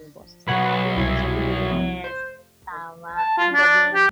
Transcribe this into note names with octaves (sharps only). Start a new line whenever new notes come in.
B1 B4 C#5 F#5
C2 E4 G#6
C5
A5
F4
D4
G4